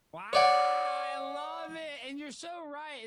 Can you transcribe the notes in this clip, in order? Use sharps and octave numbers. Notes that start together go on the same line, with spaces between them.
C#5 D5 F#5